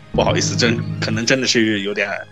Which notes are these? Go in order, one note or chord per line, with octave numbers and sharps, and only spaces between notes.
C2 D#3 A3
G#2 D#3 E3 D4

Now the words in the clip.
不好意思，真可能真的是有点